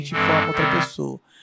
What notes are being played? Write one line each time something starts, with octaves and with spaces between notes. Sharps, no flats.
G2 E3 G#3 C4 A4
C3 D#3 G3 C4